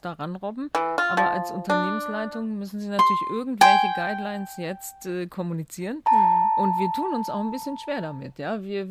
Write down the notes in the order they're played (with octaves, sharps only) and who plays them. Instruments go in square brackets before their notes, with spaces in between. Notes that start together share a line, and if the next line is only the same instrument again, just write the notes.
[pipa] E3
F4
F3
D4
[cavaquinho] C6
[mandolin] G5 [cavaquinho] G#5 C6
[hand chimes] A5 A#5